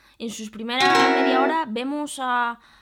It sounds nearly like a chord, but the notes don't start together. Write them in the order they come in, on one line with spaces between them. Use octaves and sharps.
F#4 C#4 E4 A#4 C4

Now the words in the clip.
en sus primera media hora vemos a,